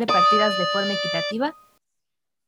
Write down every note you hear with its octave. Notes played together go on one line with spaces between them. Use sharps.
D5 D#6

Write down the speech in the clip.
repartidas de forma equitativa?